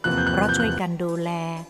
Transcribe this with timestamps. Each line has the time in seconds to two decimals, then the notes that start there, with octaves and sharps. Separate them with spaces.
0.04 E2 C3 F3 A#3 F#6
0.18 G6
0.27 F#6
0.49 G6
0.60 F#6